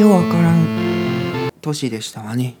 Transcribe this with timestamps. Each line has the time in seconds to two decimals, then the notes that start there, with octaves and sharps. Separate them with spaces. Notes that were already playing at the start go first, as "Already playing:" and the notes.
Already playing: A3
0.20 A2
0.48 A2
0.77 F3
1.06 C3
1.34 C3 A4